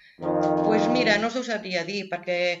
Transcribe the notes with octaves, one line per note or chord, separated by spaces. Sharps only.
F2 D#3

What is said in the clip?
pues mira, no us ho sabria dir, perquè